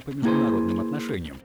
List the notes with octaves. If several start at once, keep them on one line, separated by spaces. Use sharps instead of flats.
A#3 B3 E4 G#4 B4 C5